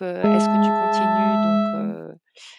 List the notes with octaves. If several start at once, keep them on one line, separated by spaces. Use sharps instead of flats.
G#3 E5 A5